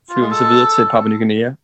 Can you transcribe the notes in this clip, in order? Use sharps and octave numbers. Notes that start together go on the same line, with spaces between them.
F4
G#3
A4